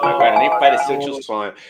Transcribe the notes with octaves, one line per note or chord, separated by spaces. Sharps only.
F4 B4 G#5
F5
G#5
G#5
F5
G#5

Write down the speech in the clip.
Oh, Agora nem pareceu de um sonho.